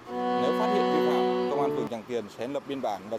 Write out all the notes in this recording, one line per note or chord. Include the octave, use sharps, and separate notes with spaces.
F#3 B3 F#4
D3 A3